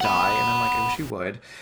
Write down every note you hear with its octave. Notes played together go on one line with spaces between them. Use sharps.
F#5 B5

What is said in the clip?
die and I'm like I wish you would